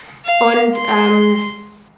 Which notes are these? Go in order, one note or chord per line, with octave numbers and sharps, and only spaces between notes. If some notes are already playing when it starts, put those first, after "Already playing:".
F5
C6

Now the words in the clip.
Und ähm,